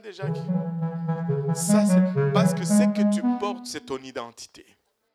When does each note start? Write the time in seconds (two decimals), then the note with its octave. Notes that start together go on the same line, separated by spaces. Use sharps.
0.22 C#3
0.27 E3
0.48 F#3
0.54 E3
0.81 E3
1.08 E3
1.29 C#3
1.48 E3
1.69 G#3
1.89 F#3
2.16 C#3
2.36 F#3
2.42 E3
2.70 G#3
2.96 G#3
3.23 B3